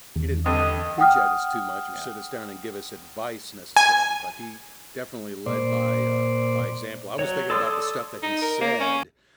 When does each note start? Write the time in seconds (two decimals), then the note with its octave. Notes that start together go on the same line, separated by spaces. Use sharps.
0.16 E2
0.46 G2 D3 D#5
0.98 F#5 G5 D#6 F6
3.77 G#5
5.46 A#2 C5 D5
7.19 F#3 C#5
7.50 A4 D5 C6 D#6 E6
8.23 D#4
8.42 A#4
8.61 A#3
8.80 C#4